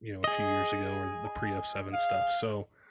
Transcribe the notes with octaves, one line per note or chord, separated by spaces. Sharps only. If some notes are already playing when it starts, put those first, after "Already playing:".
G#4 D#5
F5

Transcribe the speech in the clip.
you know, a few years ago or the pre 07 stuff. So